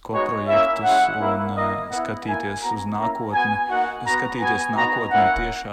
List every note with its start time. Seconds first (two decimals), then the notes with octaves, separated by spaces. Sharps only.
0.12 G#3 B3 D#4 F#4 C#5
0.48 A#3 C#4 E4 E5
0.83 G#3 C#4 E4 F#5
1.20 A#3 C#4 E4
1.55 A#3 E4 D#5
1.90 B3 E4 F#5
2.27 A#3 E4 G#5
2.62 B3 F#4 A#5
2.98 A#3 C#4 E4 A#5
3.33 B3 F#4 G#5
3.68 A#3 D#4 F#4 F#5
4.04 B3 F#4 A#5
4.41 B3 F#4 G#5
4.76 B3 D#4 F#4 A#5
5.11 A#3 C#4 E4 F#5